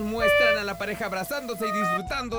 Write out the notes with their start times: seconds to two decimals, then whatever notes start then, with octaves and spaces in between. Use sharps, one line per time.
0.21 D5
1.62 D#5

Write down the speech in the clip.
muestran a la pareja abrazándose y disfrutando